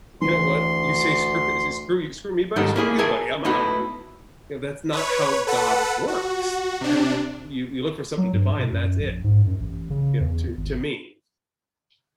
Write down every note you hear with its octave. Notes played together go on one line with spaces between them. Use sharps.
D2 E3 C6
G#2 D#3 G3 D#4 A4 F#5
A#3 E4 G#4
G#4 A#4 E5 G#5 A5
A3 B3 D#4 E4 F#4
B4 C#5
A4 B4 F#5
F#4
C3 D4
F#3
G2
B2
F#2
A#1
G#2
F#2
A1
C#3
E2
G#1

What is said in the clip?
you know what, you say screw, screw you, screw me, buddy, screw you, buddy, I'm out. You know, that's not how God works. And you, you look for something divine, that's it. You know, to, to me,